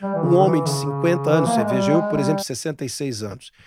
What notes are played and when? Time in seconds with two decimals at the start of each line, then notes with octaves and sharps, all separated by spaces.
0.02 G3
0.15 E3
0.23 C#3
0.44 E3
0.66 C#3
0.87 C#3
1.28 E3
1.46 A#3
1.59 G#3
1.71 G3
1.93 G#3
2.14 G3